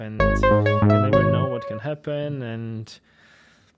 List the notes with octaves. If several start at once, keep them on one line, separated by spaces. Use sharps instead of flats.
G#1 C#5
C5
G#2
C#5
G#2
E5
G#1 C#5